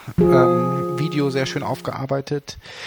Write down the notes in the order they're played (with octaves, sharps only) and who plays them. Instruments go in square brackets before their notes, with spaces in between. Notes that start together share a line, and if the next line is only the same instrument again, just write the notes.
[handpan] F3 G#4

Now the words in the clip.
ähm, Video sehr schön aufgearbeitet.